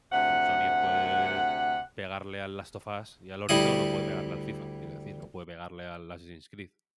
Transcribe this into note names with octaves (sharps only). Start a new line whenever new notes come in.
D2 C3 F#5
D2 G3 E4 D#6